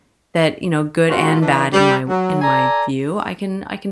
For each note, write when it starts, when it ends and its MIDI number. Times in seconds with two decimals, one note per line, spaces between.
1.09 1.35 46
1.09 1.35 56
1.09 1.35 61
1.09 1.35 65
1.09 1.35 66
1.41 1.64 52
1.41 1.64 62
1.73 1.95 55
2.08 2.42 54
2.42 2.84 69
2.42 2.84 74
2.42 2.84 80
2.42 2.84 82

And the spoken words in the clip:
that you know good and bad in my in my view i can i can